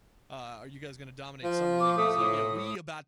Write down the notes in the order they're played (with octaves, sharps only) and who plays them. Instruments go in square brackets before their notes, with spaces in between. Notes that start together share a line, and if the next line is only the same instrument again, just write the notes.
[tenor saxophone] F3
[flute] D6
[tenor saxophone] A3 [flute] D#6
[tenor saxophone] A2